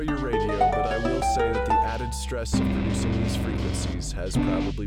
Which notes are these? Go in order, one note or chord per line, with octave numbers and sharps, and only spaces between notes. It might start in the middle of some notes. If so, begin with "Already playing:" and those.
D4
A4
D#5
F#5
D5
C#5
E4
G5
A#4
B4
A5
F1 A2 G3 C4
C3 B3 C#4 D4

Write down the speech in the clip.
your radio, but I will say that the added stress of producing these frequencies has probably